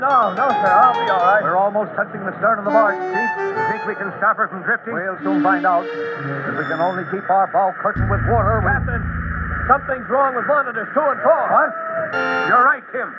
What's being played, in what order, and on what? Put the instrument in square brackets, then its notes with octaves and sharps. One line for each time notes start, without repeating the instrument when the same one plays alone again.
[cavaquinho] C#6
F#5
G5
G#4
G#5
A#4
A#4
A4
B4
[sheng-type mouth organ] D4
F#4
F#4
A5
G4
A4
G#5
[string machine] D4
A#4
C#3
A6
[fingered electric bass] D1 A1 E2
[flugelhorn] C4 [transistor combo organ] A4 F5 F6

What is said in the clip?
No, no, sir. I'll be all right. We're almost touching the stern of the barge, Chief. You think we can stop her from drifting? We'll soon find out. If we can only keep our bow curtained with water, we... Captain, something's wrong with monitors two and four. What? You're right, Tim.